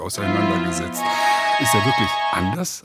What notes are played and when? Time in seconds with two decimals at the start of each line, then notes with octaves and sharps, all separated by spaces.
0.16 F3 B3 E4 F4 E5
0.97 D#5 E5 G#5 A#5 C#6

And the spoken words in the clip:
auseinandergesetzt. Ist er wirklich anders